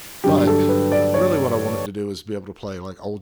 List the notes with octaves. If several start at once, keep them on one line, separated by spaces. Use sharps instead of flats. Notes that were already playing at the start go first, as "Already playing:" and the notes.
G2 D3 F#3 G4
A4
B4
D5
C#5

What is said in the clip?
But uh, really, what I want it to do is be able to play like old